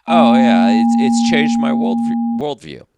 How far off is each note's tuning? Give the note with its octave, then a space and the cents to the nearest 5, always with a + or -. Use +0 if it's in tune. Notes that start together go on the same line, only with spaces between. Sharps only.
A#3 +0 G#5 -40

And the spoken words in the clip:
oh yeah, it's it's changed my world worldview.